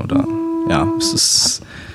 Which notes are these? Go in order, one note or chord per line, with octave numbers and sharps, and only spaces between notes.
C#4
E4